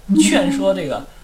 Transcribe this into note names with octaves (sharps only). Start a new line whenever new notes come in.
G3
D#4
G#3
C#4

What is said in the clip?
劝说这个。